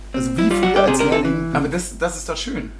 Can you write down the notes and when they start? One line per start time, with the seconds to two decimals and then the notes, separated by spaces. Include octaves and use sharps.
0.14 C4
0.38 E4
0.51 G3 F4
0.63 F#4
0.76 G4
0.87 C3 G#4
1.00 A#4
1.12 A4
1.25 E3